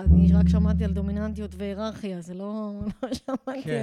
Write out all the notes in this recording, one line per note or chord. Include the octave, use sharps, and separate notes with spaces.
D#2 F3